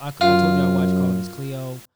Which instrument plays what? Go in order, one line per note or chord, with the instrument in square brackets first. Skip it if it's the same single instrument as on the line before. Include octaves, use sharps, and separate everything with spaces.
[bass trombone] F#2 [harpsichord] F4